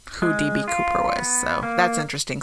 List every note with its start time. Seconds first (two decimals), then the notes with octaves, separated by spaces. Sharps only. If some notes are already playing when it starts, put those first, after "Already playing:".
0.22 G#3
0.68 F4
1.17 B3
1.63 A#3